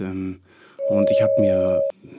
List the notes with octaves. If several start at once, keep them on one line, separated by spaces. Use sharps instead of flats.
C#5 D#5